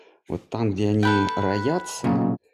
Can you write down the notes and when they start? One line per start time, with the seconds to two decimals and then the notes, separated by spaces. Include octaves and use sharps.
1.03 A4 B4 G5
2.04 B1 A#2 C#3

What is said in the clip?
вот там, где они роятся,